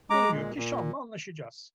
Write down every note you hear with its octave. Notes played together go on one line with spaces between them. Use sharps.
G#3 A#5 D6
A#2
A#2